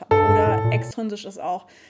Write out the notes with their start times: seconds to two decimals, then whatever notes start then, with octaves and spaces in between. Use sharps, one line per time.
0.11 G2 A4
0.29 G2
0.46 A2
0.64 A#2